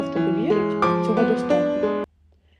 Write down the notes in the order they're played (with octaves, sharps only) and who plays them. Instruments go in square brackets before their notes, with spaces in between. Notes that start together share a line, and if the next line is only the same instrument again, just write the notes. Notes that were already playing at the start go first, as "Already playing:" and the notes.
Already playing: [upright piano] E3 C#4 C#6
E3
G#3
F3 D6
B3
D4
G#3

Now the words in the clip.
в тебе вірить, цього достатньо.